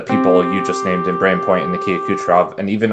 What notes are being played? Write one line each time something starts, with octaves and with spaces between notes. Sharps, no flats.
C4 G4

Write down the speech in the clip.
people you just named in Point and Nikita Kucherov and even